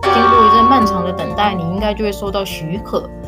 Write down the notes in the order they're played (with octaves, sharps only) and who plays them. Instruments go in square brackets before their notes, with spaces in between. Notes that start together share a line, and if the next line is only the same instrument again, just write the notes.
[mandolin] C#4 F#4 G4 D5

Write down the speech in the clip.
经过一阵漫长的等待，你应该就会收到许可，